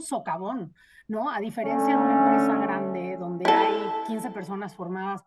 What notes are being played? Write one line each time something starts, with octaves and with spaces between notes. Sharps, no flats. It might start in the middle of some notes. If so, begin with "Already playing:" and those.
D3 A3 C#4
E4 A4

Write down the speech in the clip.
socavón, ¿no? A diferencia de una empresa grande donde hay 15 personas formadas